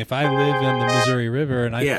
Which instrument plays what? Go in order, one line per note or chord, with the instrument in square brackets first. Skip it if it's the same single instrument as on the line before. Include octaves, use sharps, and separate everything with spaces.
[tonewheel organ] G#4 C5 G5
[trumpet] D#5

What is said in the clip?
If I live in the Missouri River and I yeah.